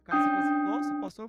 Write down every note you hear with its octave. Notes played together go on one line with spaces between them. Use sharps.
C#4 D4 G5 D#6 G6